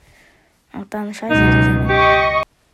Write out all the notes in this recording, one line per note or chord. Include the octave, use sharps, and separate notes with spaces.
C#2 F#2 B2 D#4
G4 D#5 C#6